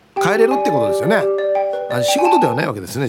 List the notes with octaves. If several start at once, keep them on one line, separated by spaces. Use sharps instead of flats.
G4 G5
G4
D5 G#5
D5
G4
D5
G4
D5
G5
B4
D5
G5
G#5
G5 A5
B4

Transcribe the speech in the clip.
帰れるってことですよね。あ仕事ではないわけですね。